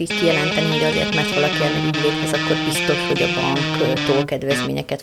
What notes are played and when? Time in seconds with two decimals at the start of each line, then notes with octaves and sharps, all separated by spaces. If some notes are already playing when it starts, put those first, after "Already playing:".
0.11 G#3
0.31 F#3
0.52 G#3
0.72 A#3
0.93 G#3
1.12 G#3
1.32 F#3
1.53 D#3
1.94 D#3
2.34 D#3
2.75 F3
3.16 F3
3.56 D#3
3.97 D3
4.51 B2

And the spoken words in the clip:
így kijelenteni, hogy azért, mert valaki elmegy ügyvédhez, akkor biztos, hogy a banktól kedvezményeket